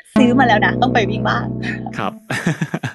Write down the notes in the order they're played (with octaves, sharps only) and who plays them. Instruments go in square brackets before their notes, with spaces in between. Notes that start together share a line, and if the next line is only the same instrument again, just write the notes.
[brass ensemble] B1 E2 [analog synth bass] A3